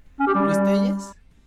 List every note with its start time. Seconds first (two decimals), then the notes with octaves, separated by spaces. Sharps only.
0.20 C#4
0.27 G4
0.34 G3